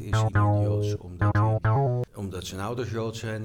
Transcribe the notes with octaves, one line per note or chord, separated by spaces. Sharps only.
A2
G#2
G#2
G#2
A2
A2
C#3
B2